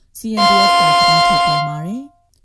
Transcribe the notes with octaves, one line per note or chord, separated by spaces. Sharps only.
F5 C6